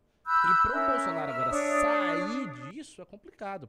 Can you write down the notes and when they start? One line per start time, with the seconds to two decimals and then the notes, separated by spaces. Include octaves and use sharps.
0.26 B5 E6 F#6 G6
0.72 C#4 A#4 E5
1.25 E5 E6 F6
1.50 D4 C#5 D5 D#6